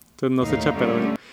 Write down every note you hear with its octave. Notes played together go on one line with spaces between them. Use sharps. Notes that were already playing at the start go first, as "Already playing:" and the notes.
D#2 A2 D#4 F5
D3 G3 A3 C#4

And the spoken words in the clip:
Entonces no se echa a perder.